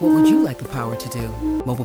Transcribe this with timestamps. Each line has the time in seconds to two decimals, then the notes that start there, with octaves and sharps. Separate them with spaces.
0.02 D#4
1.41 D#4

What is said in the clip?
What would you like the power to do? Mobile